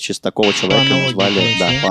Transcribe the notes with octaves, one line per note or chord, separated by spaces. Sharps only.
D#2 C#3
E4
F#2 C#3
D#4
A#3